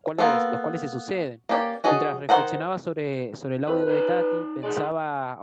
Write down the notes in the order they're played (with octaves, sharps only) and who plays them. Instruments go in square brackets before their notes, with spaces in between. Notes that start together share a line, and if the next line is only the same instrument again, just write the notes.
[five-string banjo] A#3 B3 F4 A4
A#3 C#4 G4 D5
C#4 F#4 G#4 D#5 A5
D#3 A#3 C5 F#5 A#5
[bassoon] F2 [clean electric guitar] B4
[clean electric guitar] D#4 C#5 D5 [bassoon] B4
[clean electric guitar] D#3 D#4 D5 [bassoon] G#3